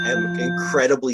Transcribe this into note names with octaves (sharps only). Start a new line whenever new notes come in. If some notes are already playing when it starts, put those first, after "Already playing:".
Already playing: F3 G6
F3
F3